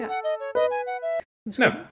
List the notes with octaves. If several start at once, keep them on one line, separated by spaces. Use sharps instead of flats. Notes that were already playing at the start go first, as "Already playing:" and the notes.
Already playing: A4
F#5
D#5
C#5
B4 D#5
G#5
F#5
E5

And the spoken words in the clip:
Misschien, Nou.